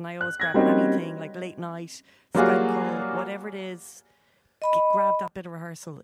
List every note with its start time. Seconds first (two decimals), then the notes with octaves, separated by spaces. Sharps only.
0.21 F#6
0.40 G#6 A#6
0.54 G3 A#3 C4 C#4 D#4 F#4
2.35 F#3 G3 A#3 F4 F#4 G#4
4.62 D#5 B5